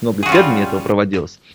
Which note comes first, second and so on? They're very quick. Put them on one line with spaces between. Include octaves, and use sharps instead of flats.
G#4 F#4 C#4 F4 G3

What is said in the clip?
Много исследований этого проводилось.